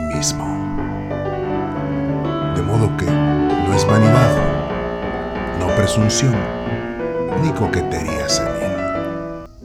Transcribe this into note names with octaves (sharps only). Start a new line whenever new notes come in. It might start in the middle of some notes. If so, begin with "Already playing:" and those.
Already playing: E5
D3
G2
G1
G1 D5
G4
F#4
G2
D4
E4
D2 C#4
C#4
D3 D4
E4
D2
D3
D2 D4
F#4
D3
G4
D3 B4
C#5
D2 E5
C#5
D5
A#1
A#1
A#1
A#1
A#1 D5
A#2
A#1
A#2
E3 B4
B4
F#2 A#4
G4
G1 F#4
G1
C#5
E3 E5
D5
F#2 D5
E5
E3 D5